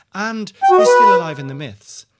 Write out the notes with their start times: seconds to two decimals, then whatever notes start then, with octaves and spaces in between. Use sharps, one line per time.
0.63 G5
0.71 F#4
0.79 D#5
0.86 B4